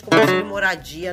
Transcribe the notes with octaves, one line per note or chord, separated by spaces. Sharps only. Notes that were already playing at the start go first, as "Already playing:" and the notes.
E3
A3
D3
F#3